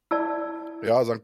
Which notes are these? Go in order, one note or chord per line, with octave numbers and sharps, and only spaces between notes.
E4 D5 A5 E6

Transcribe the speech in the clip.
Ja, St.